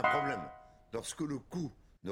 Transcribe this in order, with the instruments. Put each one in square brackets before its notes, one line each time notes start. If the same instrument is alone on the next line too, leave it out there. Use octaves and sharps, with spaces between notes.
[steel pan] D#5 F5 F#5 B5 C6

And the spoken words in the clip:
un problème. Lorsque le coût ne